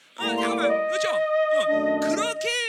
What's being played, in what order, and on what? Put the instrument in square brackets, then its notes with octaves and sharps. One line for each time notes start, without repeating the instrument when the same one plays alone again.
[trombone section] A2 G3 A#3 [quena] A#5
[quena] C6
D6
D5
D#5
[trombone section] F#2 D#3 A3 D4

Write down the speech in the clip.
어, 잠깐만. 그렇죠? 어, 그렇게